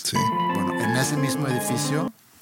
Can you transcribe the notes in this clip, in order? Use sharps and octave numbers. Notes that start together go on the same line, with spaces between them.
A3 B5
F3
B5
C4 A5
F3
A5
A3 G#5
D3
C4
D3
G#3 G#5
D3
C4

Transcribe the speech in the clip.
Sí. Bueno, en ese mismo edificio